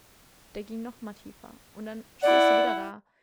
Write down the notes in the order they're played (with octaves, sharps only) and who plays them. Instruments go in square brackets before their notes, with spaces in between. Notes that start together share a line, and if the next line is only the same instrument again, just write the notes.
[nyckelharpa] E4 F#5 [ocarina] D5